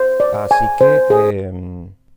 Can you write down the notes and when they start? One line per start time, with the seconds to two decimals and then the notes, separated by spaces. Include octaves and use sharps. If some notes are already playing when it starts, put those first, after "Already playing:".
Already playing: C5
0.20 D5
0.51 G#5
0.81 C5
1.10 G#4